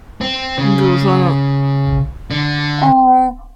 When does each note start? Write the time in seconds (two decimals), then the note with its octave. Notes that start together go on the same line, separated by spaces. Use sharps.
0.21 C4
0.58 C#3
2.30 D3